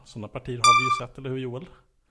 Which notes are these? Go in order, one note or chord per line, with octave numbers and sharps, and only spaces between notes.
D6